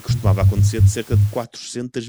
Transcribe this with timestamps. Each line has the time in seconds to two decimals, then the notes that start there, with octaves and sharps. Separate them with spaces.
0.09 A#2
0.25 G#2
0.41 G2
0.57 G#2
0.78 G2
1.12 G#2